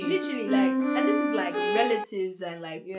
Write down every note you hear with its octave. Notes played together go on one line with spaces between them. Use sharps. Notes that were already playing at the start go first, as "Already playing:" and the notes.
Already playing: D4
C4
D4
G#4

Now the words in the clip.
want? Literally, like, and this is like relatives and like Yeah.